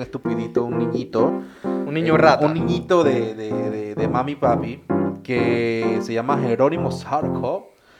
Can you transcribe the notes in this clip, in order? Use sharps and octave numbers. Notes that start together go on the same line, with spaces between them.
E3 A#3 F4 A#4
E3 A#3 F4 A#4
G3 C4 F4
G3 C4 F4
E2 C3 E3 A#3 F4
E2 C3 E3 A#3 F4
A#2 G#3 C4 F4 C5
A#2 G#3 C4 F4 C5
F2 C#3 E3
F2 C#3 E3
G2 E3 G3 C#4 F4
G2 E3 G3 C#4 F4
G3 A#3 F4
G3 A#3 F4
F2 C3 F3
F2 C3 F3